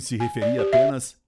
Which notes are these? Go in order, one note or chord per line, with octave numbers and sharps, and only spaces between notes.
G#5
D5
G4
E5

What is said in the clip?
se referia apenas